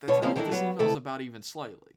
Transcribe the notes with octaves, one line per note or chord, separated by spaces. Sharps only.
B2 D3 B3 B4 C#5
C#3 F3 A#3 C4 C#4 E4
D#3 E3 D4 E4 A4 D#5
F#3 G3 B3
C3 G#3 A3 E4 A4